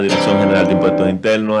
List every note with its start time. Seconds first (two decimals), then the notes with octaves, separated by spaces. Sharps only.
0.09 E3 G3 G#3 C4 D4 D#4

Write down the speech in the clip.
Dirección General de Impuestos Internos,